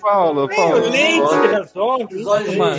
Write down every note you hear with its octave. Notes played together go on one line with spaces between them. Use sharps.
G3
E3 F3
G#3 A#3 E4 F4
D4 F#4 G#4 A#4 B4 C#5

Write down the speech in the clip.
Paulo, Nem Paulo. o leite Os olhos Mano.